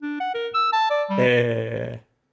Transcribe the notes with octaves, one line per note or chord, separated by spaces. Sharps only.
D4
F#5
A#4
E6
A5
D5
G3